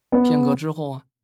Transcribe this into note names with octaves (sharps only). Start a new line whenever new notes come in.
B3